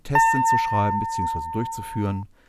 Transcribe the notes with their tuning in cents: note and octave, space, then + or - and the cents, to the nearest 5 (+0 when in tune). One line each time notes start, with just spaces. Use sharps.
A5 +45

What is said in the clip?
Tests sind zu schreiben bzw. durchzuführen,